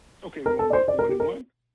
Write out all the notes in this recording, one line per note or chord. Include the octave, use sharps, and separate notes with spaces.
A#4
A4
D5
C5
D5
A#4
G4
A#4